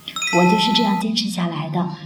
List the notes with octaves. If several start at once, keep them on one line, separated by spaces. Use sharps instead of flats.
E6
D#7
B6
A5